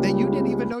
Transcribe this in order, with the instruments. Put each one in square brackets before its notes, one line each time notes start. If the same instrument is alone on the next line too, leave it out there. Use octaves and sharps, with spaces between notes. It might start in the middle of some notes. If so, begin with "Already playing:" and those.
Already playing: [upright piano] C#2 C#3 G3 A#3